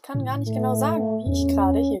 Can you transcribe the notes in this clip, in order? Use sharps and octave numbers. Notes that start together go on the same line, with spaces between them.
A2
A3
E2 C#4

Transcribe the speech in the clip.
kann gar nicht genau sagen, wie ich gerade hier